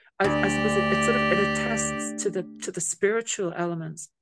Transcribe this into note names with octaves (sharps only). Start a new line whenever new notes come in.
D2 G4 D5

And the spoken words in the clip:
I, I suppose it, it sort of it attests to the to the spiritual elements